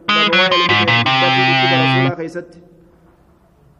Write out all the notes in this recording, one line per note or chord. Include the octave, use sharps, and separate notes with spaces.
G#3
F#3
F3
G#2
A#2
C3